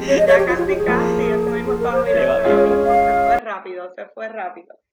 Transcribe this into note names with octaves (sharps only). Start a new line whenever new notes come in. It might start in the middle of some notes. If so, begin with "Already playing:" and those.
Already playing: F3 G#3 C4 G4
C#5
D#5
C#5
G4
F4
F4
G4
G#4
F3 A#3 F4
G#4
A#4
C5
C#5
G#3 C#4 F4 G#4
F5